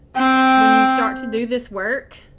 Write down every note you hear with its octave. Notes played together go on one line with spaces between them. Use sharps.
C4 G5